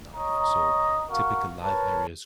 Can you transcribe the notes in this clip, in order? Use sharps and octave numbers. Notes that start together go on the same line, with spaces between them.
C#5 D#5 A#5
F#4 A#4 F5 C#6
A#4 B4 C#5 A5